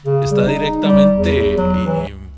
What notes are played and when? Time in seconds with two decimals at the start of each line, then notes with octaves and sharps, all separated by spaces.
0.06 C#3
0.31 G3
0.47 D#4
0.84 G3
1.16 E2
1.57 F#3
1.86 E3